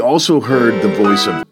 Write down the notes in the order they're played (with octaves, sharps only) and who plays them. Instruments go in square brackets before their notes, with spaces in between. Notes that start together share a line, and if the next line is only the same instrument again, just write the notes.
[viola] G3 A#4 [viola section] C4 A4
[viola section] E4 F#5 [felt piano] D#6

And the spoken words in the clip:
also heard the voice of